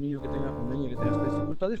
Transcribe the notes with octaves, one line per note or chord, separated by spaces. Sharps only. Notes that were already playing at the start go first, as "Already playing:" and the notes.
D2
G#1 D4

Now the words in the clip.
niño que tenga o una niña que tenga estas dificultades,